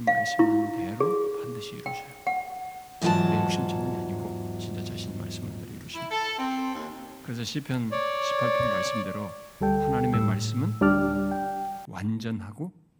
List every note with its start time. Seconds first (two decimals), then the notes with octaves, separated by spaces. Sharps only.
0.07 F5
0.39 E4
1.00 G#4
1.86 G5
2.27 F#5
3.02 E2 G#2 F#3 F4 F#5 A5
5.94 E4
6.11 A4
6.38 C4
6.74 D#2
7.91 C#5 D5
9.61 D2 G3 A4 G5
10.14 A2 E6
10.81 D2 G3 D4 G4 D5 F6
11.31 G5